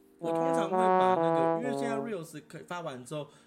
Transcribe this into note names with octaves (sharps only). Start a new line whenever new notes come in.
E3
F#3
E3
C#3